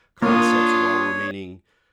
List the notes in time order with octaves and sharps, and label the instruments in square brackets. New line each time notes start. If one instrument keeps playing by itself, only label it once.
[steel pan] A#3 [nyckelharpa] D4 D#6 [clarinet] F4 [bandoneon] C#5